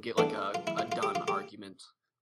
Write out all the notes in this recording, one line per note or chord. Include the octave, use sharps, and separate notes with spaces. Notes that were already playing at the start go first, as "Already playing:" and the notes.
E3 B3 D4 A4
F4
E4
F4
F4
G4
F4
G4